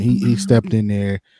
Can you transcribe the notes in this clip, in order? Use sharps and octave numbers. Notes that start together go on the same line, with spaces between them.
G3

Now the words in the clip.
He he stepped in there.